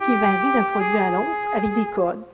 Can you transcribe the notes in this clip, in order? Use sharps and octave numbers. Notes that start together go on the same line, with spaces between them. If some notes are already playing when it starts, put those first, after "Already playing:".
Already playing: G4
G#4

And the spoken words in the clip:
qui varient d'un produit à l'autre avec des codes,